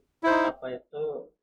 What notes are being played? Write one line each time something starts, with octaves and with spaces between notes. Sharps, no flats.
D#4 E4 C5